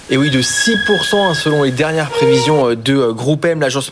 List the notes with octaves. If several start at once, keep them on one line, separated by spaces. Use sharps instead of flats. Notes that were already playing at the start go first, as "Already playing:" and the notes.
G#6
A#4